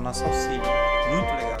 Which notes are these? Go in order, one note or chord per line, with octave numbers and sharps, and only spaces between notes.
C4 G4
D5 C6
A#3